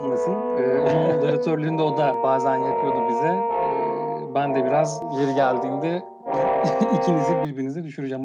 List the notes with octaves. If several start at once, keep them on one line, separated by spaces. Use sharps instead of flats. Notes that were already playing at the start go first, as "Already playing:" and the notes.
Already playing: A3 B3
C#3 F#3 A3
A#2 G3 A#3
B2 F#3 A3
C3 F3 A3
A2 F#3 A3 A#3
B2 G3
C#3 E3 G3 A#3 C4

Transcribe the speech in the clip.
çınlasın. E, onun moderatörlüğünde o da bazen yapıyordu bize. E, ben de biraz yeri geldiğinde bir, ikinizi birbirinize düşüreceğim.